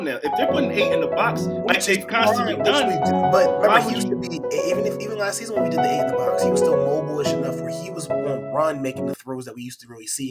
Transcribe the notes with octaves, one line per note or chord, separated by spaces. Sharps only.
G#5
F#5
E5
F#2 E3 B3 C#5
C#5
B4
E5
F#2 F#3 B3
G#2 G#3 B3 F#5
E5
F#5
F#2 F#3 C#4 F#5
G#5
F#5
C#5
B4
B2 B3
B4
C#5
C#3 F#3 B3 C#5
B2 F#3 B3 E5
F#5
E5
B4
C#5
F#2 F#3 B3 B4
G#4
B4
C#5
C#3 E3 B3 E5
C#3 G#3 C#4 E5
C#3 F#3 C#4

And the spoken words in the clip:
now. If they're putting eight in the box, about- like they've constantly fine, done, which do- But remember, he used you- to be even if even last season when we did the eight in the box, he was still mobile-ish enough where he was on run making the throws that we used to really see.